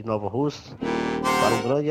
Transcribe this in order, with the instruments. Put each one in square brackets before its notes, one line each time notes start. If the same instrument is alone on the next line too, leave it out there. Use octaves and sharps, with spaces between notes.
[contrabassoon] D#1 [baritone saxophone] A#2 [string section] C4 E4 G4
[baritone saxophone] C3 [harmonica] G4 C5 C6 [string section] A#4 F#5